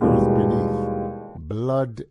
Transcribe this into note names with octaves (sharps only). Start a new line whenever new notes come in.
D#2 B2 E3 G3 G#3